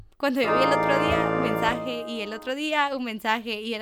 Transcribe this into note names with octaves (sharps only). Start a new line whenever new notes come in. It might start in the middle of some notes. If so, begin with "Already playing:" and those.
A1 D#4 F4 G#4 D5 F5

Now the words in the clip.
cuando yo vi el otro día, mensaje, y el otro día un mensaje, y el